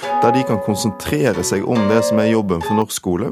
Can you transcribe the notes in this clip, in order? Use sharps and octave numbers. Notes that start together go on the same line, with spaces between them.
B3 C#4 G#4
B2 A3 E4
A#3 C5 D5 A#5
G#4 A5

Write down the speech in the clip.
der de kan konsentrere seg om det som er jobben for norsk skole.